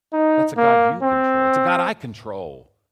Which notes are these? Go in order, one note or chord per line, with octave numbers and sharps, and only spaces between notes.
D#4
A#3
C4